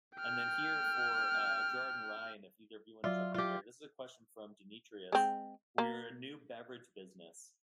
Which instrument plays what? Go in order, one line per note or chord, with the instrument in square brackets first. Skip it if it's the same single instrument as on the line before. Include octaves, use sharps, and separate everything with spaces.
[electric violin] G5 F6
[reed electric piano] F#3 D5 E5 [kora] F4
[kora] F4 G4
[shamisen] G#3 C4
A#3